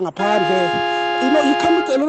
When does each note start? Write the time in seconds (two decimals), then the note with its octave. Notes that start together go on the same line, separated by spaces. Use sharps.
0.19 F4 G#4 F5